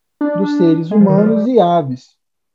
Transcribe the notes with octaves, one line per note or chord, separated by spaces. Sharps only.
D4
G#3
F3
D#3
F3
G3